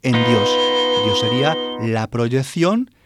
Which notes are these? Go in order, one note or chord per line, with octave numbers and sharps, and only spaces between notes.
B3 D#4 F4 B4 G7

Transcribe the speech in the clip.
en Dios. Dios sería la proyección